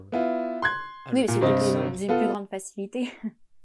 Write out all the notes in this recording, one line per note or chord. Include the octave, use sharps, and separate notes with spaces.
B3 E4 F4
C6 F#6 G#6
A#2
G2 C3 C4 D#5
B3 F4 A4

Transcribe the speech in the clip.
euh, oui, parce que flexeur. dans une plus grande facilité.